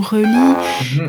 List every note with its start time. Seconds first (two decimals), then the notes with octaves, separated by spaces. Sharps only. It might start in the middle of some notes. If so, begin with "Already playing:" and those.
0.24 G5
0.34 F2 G#5
0.66 G#5